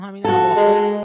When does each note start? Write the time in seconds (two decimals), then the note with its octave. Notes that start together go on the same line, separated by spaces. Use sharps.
0.25 F#4 A4
0.56 G#3